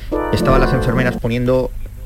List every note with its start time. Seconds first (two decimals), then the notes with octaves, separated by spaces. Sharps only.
0.12 D#4 F4 G#4 A4 B4 D5
0.38 F3 A3 F4 D5
0.55 F#4 B4 C5
0.76 A4
0.95 F#3 A#3